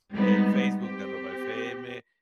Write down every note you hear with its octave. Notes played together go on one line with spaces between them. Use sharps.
G3 G#3 B3 C4 D#4
C4 G4